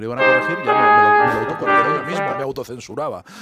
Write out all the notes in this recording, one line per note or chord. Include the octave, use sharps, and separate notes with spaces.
G#3 D#4 G4 C5
G#3 D#4 G4 G#4
A#3 D4 G4
G3 D4 G4
G3